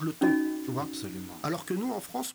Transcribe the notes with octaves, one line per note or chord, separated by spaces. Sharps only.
C#4 D#4 F#4 D#5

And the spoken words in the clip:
le ton, tu vois. Absolument. Alors que nous, en France,